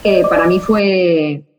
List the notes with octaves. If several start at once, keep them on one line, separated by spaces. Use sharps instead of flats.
D#5
D5
D6